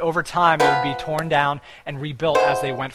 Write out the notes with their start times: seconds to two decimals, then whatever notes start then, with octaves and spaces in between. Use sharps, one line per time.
0.60 F3 B3 D4 F4 B4
2.35 G#3 B3 E4 C5